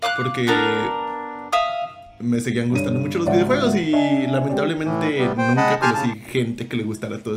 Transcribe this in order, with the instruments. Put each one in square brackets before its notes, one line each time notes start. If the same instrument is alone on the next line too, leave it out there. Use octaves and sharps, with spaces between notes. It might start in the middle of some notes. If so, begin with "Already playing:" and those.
[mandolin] F5 D6 D#6 F#6
B3 D4 A#4
E5 F5 D#6
[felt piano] G2 D3 C#5 D#7
G#1 C#2 F#4 D5 E5 F#5
D4 D#5 E5 G#5
G#3 C4 G4 D5
[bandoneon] A2 E3
C3 G3 B3
C5 G5
G#3 D#5 F#5 A5 B5
G4 G#5 A5 C6 F6 G6
C#3 A5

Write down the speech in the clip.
porque me seguían gustando mucho los videojuegos y lamentablemente nunca conocí gente que le gustara todo